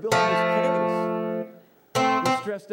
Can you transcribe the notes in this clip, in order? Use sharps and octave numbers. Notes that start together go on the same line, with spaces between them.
F3 A3
A3 C4
C4